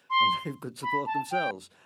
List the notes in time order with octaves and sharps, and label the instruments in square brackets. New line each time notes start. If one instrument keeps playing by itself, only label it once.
[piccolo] C6
B5
A5
G5